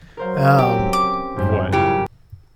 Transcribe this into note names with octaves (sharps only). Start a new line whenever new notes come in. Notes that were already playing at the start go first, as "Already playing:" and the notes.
F#3 A#4 C5 F5
C4 C#4 G4
D6
G#1 F#2 G3 C5
C#3 E4 F4 G4 A#4